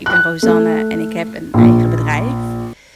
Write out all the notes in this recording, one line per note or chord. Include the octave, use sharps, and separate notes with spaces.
F#6
A3
A#1